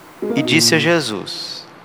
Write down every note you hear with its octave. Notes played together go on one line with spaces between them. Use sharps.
G#3
A#3
D#4
B2
A#2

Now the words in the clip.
e disse a Jesus: